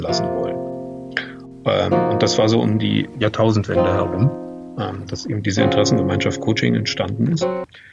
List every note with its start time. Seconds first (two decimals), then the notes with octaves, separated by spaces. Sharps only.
0.08 C3 F3 A#3
1.91 F3 A#3 D#4 F#4
3.75 F3 C4 D#4
5.57 C#3 F3 C4 F#4
7.41 F#3 C4 F#4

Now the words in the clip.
lassen wollen. Ähm, und das war so um die Jahrtausendwende herum, ähm, dass eben diese Interessengemeinschaft Coaching entstanden ist.